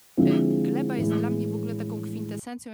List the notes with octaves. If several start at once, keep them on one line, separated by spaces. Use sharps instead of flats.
D3 F3 G#3 C4 E4
A2 E3 G#3